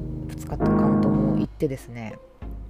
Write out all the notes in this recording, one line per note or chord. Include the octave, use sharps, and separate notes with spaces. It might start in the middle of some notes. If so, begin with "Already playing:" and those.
Already playing: F1 D#2 D#3
G#1 G#2 D#3 A#3 F4